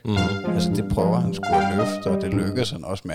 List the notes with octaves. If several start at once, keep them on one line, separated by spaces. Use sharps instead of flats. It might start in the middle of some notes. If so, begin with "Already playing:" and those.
G2 F5
F3 G#3
G2
F3 G#3
G2
F5
G3 G5
F5
G2 D#5
G3
G2